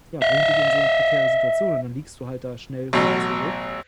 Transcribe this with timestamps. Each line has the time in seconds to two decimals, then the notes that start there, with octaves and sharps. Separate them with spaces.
0.22 D#5 E5
2.93 A1 B2 F#3